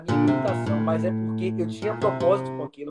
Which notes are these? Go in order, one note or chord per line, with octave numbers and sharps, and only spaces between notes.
A#2 D3
C3
A#2
A2
A#2
C3
C3